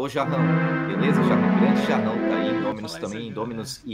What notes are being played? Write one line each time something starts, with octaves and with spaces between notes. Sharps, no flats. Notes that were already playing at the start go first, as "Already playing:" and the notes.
D#3 E3 C4 C5
F#3 G#3 A3 B3
C4 E4